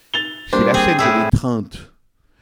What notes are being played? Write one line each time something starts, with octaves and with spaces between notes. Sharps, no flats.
A6 F7 G7
G3 A#3 D4 C5
C4 G#4
A2 E4 G#4 E6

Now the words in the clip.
C'est la scène de l'étreinte.